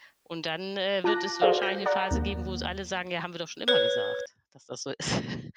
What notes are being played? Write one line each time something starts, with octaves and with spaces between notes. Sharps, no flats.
F4 A5 D6 F#6 A#6
F#4 G#4 A4 C5 D5 F5
G6 A#6
D5 F#5 A#5
D#2 A#3
B4 C#5